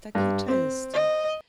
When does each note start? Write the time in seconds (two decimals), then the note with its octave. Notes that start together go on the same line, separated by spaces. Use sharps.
0.15 G2
0.48 C4
0.94 D#5